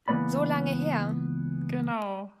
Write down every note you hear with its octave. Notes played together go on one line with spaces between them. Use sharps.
C#2 E3 A#3 B3 D5 B5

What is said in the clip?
So lange her. Genau.